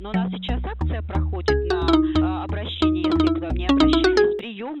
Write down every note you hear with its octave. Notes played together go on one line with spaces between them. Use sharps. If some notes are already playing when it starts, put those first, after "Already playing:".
Already playing: G#1
F#3
B1
D#2
D#2
C#2 G#4
F#4
C#2
E4
D#4
E2 D#4
E2
E2 D#4
D#4
E4
E2 D#4
E4
B1
C#4
B1 D#4
E4
F#4
G#4